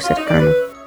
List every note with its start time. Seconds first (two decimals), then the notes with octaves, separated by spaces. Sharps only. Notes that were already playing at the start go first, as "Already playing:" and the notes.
0.04 F4
0.16 D#4
0.27 D5
0.39 B4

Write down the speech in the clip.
cercano.